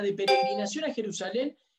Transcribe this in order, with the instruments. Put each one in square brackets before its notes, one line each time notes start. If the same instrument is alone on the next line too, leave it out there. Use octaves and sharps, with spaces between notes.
[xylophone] C5 G5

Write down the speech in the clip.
de peregrinación a Jerusalén